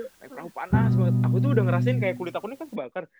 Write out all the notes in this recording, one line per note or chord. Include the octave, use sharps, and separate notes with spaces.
B2 G3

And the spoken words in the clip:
naik perahu panas banget. Aku tuh udah ngerasain kayak kulit aku nih kan kebakar.